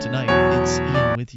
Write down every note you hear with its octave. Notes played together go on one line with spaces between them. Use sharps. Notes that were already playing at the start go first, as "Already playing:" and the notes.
Already playing: D3 A3 C#4 C#5
E2 B2 F#3 C#5
D5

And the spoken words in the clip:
tonight. It's Ian with